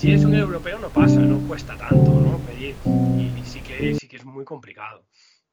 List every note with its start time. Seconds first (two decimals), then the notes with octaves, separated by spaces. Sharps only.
0.03 D2 D3 G3
0.96 C3 G3 D4
1.91 D2 C3 F#3 C4
2.85 B2 F#3 C4
3.79 D3 A3